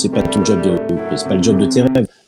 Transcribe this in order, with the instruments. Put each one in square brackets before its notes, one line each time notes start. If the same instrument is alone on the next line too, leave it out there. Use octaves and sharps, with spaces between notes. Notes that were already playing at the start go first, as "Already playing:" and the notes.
Already playing: [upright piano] C3 D#3 A3
[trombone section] G2 G3 [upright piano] A3
[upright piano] A3
A3
[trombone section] F#2 F#3 [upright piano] E4
[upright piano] C3
[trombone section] E2 E3
[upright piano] C3
C3